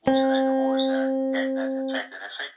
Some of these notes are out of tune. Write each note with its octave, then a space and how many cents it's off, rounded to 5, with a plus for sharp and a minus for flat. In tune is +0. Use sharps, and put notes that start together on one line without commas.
C4 +30